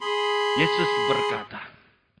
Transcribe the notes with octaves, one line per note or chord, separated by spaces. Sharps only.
G#4 B5 C6